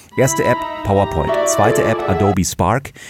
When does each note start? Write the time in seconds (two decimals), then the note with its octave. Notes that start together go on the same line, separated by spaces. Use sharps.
0.16 E4 B5
0.58 D#4 E5 A#5
0.91 G4 A#5
1.28 E4 F#4 D5 E5
1.64 F4 G#4 A4
1.99 G#4 E5 F#5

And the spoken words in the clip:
Erste App PowerPoint. Zweite App Adobe Spark.